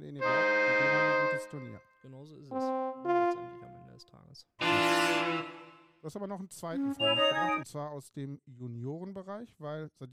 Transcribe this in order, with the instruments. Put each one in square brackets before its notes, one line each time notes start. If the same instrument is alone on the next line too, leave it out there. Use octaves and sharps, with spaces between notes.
[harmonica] D#4 C5
[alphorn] C4
F4
[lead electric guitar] E3 [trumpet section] D4 [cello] F4
[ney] C#4
[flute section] E4 G#5 [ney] C#5 [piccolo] F7
[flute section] D#4 D#6 [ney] C#5
[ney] G#5 [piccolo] G#6
[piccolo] D7